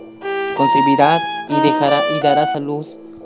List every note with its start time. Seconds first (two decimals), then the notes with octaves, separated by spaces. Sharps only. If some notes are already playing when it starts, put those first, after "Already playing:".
0.23 G4
0.58 A#5
1.02 G#5
1.50 D#4
1.88 D5
2.23 F#5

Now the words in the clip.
Concebirás y, dejará, y darás a luz